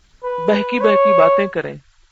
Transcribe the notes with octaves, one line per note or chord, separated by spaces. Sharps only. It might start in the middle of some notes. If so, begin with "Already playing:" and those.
B4
B4
C#5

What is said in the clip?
بہکی بہکی باتیں کریں